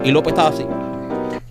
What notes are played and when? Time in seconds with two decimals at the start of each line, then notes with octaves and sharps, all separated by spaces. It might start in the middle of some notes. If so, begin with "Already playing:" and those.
Already playing: G3 C4 F4 A4 C#5
0.28 F3 A#3 C#4 E4 G4
0.69 G3 C4 E4
1.10 F#3 B3 D#4 G4 A#4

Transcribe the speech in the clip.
Y López estaba así.